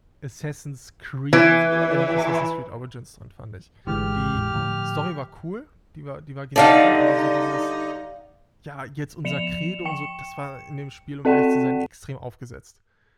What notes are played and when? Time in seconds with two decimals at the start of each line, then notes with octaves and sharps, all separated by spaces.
1.33 E3
3.87 G#1 D3 E3 G#3 A3 G4 F6
4.35 E2 A2
4.54 A2 D3 F3 A3
6.56 D3 G3 D#4 D5 F5 F#5
9.25 F3 C#7 E7 F7
9.85 G5 C#7
11.25 C4 A4 D5 F#5 G5